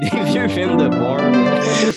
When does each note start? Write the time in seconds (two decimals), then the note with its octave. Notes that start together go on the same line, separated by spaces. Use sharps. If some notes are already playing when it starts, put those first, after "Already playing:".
Already playing: F5
0.12 G3 D4
0.38 G2
0.65 F3 B3 D4
0.92 B2 E5
1.19 G3 B3 D5
1.34 C5
1.46 D3 D5
1.72 A3 D4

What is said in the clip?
des vieux films de porn.